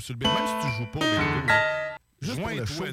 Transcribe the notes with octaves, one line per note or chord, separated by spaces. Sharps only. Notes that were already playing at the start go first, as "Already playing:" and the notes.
A3 B4 F#7
D7
D#4
E2 D3 C#7
D#5 A5 F6 G#6 A#6 B6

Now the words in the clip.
Sur le, même si tu joues pas au bingo, là, Juste pour le show.